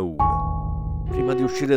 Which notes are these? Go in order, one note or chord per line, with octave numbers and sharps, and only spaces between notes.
E1 A1 D#2 G#5 C#6
F#4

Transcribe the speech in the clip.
una. Prima di uscire